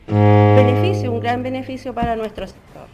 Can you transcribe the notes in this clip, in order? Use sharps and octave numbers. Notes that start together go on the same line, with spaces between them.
G#2